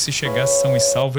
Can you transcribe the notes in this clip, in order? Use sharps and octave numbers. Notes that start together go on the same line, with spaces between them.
E4 G#4 B4 C#5 F5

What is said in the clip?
se chegasse são e salvo,